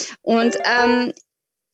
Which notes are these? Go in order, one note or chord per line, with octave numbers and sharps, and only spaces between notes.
G4 C#5 D5
F5
A#4 B4 B5